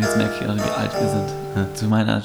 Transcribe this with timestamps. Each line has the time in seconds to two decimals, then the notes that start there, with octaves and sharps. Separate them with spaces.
0.02 G#3 A#3 E4 F4
0.58 E3 A3 D#4
0.94 D3 G3